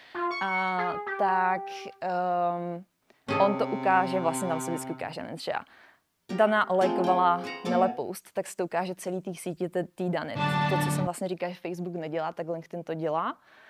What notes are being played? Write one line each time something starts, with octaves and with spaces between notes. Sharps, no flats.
F4
C#6
G#4
G4
C3 C#4 G#4 A4
G4 A#4
F3 G#3 A3 C4
G#4 G5
B4 C5 F#5 A#5
B2 A#3 A4 D6
F#2 D3 D4 A5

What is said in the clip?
uh, tak um, on to ukáže, vlastně tam se vždycky ukáže, ne třeba Dana olajkovala Nele post, tak se to ukáže celý té sítě té Dany. To, co jsem vlastně říkal, že Facebook nedělá, tak LinkedIn to dělá.